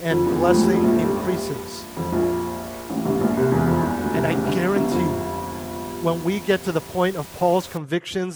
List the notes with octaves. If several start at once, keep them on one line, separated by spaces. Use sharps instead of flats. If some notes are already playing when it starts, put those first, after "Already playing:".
F2 F3
E2 E3
F2 F3
A2 A3
G2 G3
F2 F3
A#1 A#2
A2 A3
G2 G3
F2 F3
A#1 A#2
A1 A2
G1 G2
A#1 A#2
C2 C3
E2 E3
F2 F3
E2 E3
D2 D3
C2 C3
A1 A2
G1 G2
G1 G2
F2